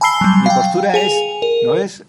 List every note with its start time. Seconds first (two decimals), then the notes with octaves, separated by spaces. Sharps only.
0.01 G#5 A5 B5 E6 C7 G7
0.21 F#3 G3
0.46 F5 G5
0.94 G#4 G#5 F7
1.42 A#4